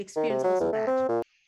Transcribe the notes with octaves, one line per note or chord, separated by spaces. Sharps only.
D#3
C3
F#3
E2
A3
C4
A#2